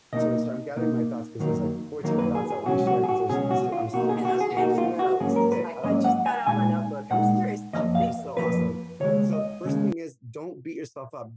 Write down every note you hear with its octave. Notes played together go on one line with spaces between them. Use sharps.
B2 A#3 D#4 D#5
B2 A#3 D#4
F#2 D#3 F#3 A#3 D#4
F#2 D#3 F#3 A#3 D#4
B4
G#4
G#4
C#2 B2 F#3 C#4 F#4
F#4
G#4
F#4
C#2 B2 F#3 C#4 G#4
F#4
F4
B2 A#3 D#4 F#4
G#4
F#4
G#4
B2 A#3 D#4 F#4
F4
F#4
G#2 F#3 A#3 C#4 G#4
A#4
B4
G#2 F#3 A#3 C#4 D#5
F#5
G#5
A#2 G#3 D#4 G#5
A#2 G#3 D#4 F#5
F#2 F3 A#3 D#5
F5
F#2 F3 A#3 B4
D#2 C#3 G#3 C#5
D#5
D#2 C#3 G#3